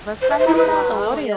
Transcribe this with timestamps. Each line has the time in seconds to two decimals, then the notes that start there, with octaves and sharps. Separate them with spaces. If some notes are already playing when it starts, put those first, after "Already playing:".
0.22 C5
0.30 E5
0.39 C5
0.47 E4
0.56 B4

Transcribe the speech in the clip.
fue hasta el Wow, laboratorio.